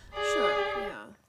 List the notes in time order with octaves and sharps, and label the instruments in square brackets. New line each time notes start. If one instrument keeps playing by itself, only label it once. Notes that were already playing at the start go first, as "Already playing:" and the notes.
[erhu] G#4 [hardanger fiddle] D5